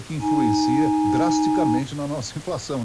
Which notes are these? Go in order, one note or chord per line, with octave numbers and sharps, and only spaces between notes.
D#4 G#5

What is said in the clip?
que influencia drasticamente na nossa inflação,